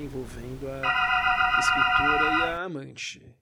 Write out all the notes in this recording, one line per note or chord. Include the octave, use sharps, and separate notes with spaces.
F#5 B5 D#6 F6